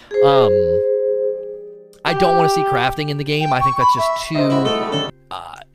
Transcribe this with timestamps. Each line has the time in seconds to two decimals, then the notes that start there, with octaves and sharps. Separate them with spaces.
0.11 G#4 C5
2.07 G4
3.40 G5
3.61 C#6
3.80 B5
3.98 E5
4.34 C3 D#3 C5 D#5 E5
4.50 E3 G#3 E4 F#4
4.65 A3 A4 D#6
4.79 A2 G3 D4
4.92 F2 D3 C#4 A4